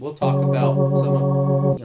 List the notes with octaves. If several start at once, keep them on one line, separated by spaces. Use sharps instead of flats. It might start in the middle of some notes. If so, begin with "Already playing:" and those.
C#3 F#3